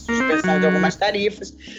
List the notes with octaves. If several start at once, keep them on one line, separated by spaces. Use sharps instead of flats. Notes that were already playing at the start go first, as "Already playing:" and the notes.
A#3
C4
D#4
F#3